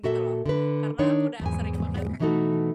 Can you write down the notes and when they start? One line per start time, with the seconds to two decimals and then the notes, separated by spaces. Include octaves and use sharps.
0.03 A#2 F#4 A4 E5
0.46 D3 B4
0.99 D#3 D4 D#4 C#5
1.41 E2 G#2 G#5
2.20 B2 E3 A3 D#4 F#4 A4